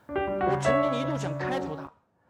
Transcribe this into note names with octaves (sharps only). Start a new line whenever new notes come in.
D4
G4
G3
F#4
C#3
D4 C#5 E5
C#3
C#3
D4
F#3
C#4